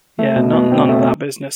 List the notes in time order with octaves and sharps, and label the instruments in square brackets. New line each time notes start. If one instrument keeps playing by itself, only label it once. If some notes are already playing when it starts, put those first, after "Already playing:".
[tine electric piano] A3
B2
B2
C4
A3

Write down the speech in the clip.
yeah, none none of that business.